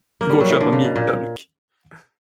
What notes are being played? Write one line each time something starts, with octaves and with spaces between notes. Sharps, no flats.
A#3
G3
F#3
E3
D3
C#3
B2
A#2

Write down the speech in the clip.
gå och köpa mjölk.